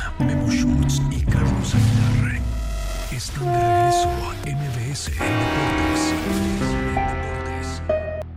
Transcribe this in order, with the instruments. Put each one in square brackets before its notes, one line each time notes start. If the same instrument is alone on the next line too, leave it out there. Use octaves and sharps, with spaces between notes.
[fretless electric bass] F1 A#3 B3 D4
B3 D4
C#2
C2 F#2 A#2
F#1 A2 G#3 B3
[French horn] F4
[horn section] A#2 E3 C#4 D#4 F#4 G4
[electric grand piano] G3 E4
C3
[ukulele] G5
D#5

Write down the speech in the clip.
Memo Schutz y Carlos Aguilar están de regreso MBS en Deportes. En Deportes.